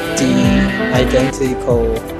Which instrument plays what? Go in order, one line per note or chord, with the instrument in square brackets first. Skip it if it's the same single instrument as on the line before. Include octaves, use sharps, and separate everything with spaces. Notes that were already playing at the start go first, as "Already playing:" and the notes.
Already playing: [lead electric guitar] E3
[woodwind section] A3
G3
[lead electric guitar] E3
D3
C3
B2
[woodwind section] A3
[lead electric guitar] C3
[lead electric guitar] D3 [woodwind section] C4